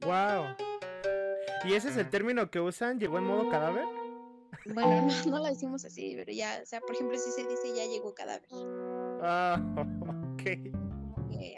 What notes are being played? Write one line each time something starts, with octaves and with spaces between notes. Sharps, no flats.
C#4
G4
G#4
F#3
G3
G5
A#3
C3
B3 A#4
F3 D4 B4 G5 A5 C6
F#4 B4
F#3 B3
G1 F3 A3 D4
E3
C3
F1 F#2 G3
C#2
D2 A#2 C#3 F#3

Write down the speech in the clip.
¡Wow! ¿Y ese es el término que usan? ¿Llegó en modo cadáver? Bueno, no, no lo decimos así, pero ya, o sea, por ejemplo, si se dice ya llegó cadáver. Ah, ok. Como que